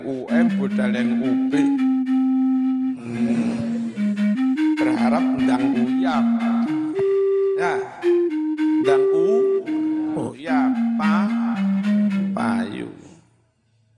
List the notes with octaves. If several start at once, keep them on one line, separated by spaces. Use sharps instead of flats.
A#3
G3
G#3
A#3
C4
C#4
C4
C4
A#3
G#3
G#3
C4
D#4
D#4
A#3
C4
C4
C#4
A#3
C4
A#3
A#3
D#4
G4
F4
D#4
D#4
G4
D#4
C4
A#3
G#3
A#3
G3
G#3
G3
A#3